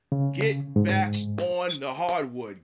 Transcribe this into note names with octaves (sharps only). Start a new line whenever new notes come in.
C#3
G#2